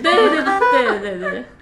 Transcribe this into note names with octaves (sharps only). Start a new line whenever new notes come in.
D5
G4
B4